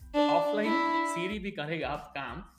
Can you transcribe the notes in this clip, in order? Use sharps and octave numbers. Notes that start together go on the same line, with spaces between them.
D4
E4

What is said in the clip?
तो ऑफलाइन सीरी भी करेगा आप काम।